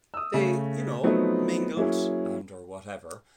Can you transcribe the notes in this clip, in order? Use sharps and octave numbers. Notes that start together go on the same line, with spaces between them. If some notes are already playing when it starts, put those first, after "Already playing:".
D#6 E6
C#3 A3
F3 F#3 A3 B3 C4 D#4
F#3 A#3 C#4 E4 G#4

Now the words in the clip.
They, you know, mingled. and or whatever.